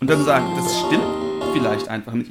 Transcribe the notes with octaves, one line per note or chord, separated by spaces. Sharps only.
D#2
C#4
F3
C4
F3
F3 F4
D#4
D#2 C#4
C4 D#4
D#2
D#2
D#2 C#4 F4
D#2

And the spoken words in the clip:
Und dann sagt, das stimmt vielleicht einfach nicht.